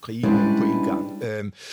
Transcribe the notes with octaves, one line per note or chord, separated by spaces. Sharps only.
G3 G#3 C#4 D4 E4 B4